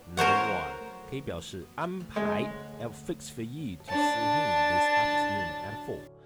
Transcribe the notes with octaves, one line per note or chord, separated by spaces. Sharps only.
A#4 C5 C#5 F#5
G#3
D4 A5